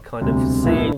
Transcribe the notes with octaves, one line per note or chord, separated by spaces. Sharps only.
E1 D2 C3 G3
B1 A2 F3 B3 E4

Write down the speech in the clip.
kind of seeing